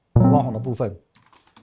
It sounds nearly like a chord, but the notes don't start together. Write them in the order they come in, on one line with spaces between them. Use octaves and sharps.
A#2 F#3 C4